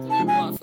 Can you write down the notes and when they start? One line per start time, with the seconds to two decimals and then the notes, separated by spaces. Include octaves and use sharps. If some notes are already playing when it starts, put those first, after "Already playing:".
Already playing: C3
0.10 A5
0.19 F3 G#3 D4
0.28 G#5